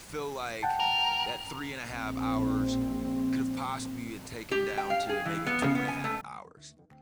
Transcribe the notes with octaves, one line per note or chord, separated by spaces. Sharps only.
F#5 G5 A5
A#4
A#1 C4
G4
G5
F5
G#4
E3
B3
C#3
B3
G#5
A3